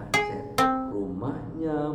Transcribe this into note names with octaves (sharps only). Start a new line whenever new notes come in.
G#4
C4